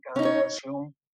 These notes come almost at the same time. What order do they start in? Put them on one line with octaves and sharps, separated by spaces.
C#4 D#4 E4 C#5